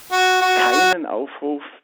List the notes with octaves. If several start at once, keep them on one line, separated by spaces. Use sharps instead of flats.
F#4
F#4
F#4